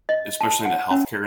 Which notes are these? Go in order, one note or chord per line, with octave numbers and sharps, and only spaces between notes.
D#5
A5
F#5
C#4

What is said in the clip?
especially in the healthcare